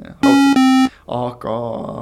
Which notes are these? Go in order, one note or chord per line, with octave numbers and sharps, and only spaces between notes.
C#4
C4